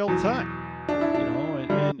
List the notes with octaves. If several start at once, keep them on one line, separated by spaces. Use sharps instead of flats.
E2 B2 F#3
D4
E4
D4
D3 G3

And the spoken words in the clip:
all the time, you know, and and